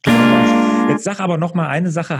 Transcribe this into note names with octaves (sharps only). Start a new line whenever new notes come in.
G#3 A#3 D4 F4